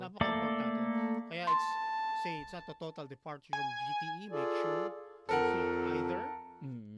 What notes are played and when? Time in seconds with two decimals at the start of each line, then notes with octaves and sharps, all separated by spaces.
0.21 A3 A#3 A4 D5
1.47 A5 C6
3.53 G#5
4.32 F4 G#4 A4 D5
5.29 F2 A4 A#4 F#5